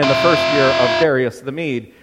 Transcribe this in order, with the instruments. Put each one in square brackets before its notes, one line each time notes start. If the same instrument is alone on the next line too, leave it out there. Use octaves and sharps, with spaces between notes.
[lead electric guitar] F4 E5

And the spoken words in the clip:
in the first year of Darius the Mede,